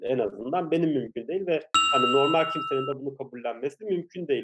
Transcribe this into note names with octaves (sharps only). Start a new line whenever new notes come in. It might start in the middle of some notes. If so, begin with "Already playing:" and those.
E6 F7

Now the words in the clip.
En azından benim mümkün değil ve hani normal kimsenin de bunu kabullenmesi mümkün değil.